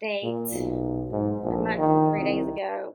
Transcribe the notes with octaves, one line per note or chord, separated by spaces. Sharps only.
A#2
B1
G#2
A#1
D#3
C2